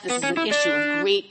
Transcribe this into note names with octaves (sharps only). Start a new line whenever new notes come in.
B3
C#4
E4
D4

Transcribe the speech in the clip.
this as an issue of great